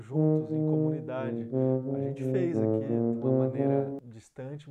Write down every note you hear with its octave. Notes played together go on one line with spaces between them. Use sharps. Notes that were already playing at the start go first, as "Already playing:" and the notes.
D#3
D#3
A#2
C3
C#3
C3
A2
A#2
C3
C#3